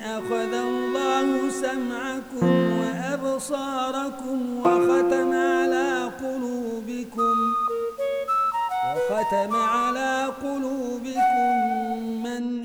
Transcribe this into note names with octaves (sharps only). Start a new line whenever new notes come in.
F#4
F3 C4
F3 D#6
D#6
A#4
C#5
E6
A#5
F#5
B4
A#5
D6
F#5